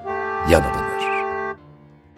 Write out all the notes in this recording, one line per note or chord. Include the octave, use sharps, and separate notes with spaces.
A3 G4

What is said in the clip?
yanılınır.